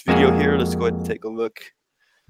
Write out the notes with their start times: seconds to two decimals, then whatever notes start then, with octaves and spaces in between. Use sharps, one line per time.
0.08 F2 G#3 A#3 F#4 G#4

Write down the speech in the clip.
video here. Let's go ahead and take a look.